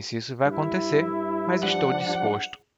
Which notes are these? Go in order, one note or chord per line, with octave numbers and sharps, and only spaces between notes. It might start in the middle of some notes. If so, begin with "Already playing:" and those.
G2 E4
F3 G3 D4 F#5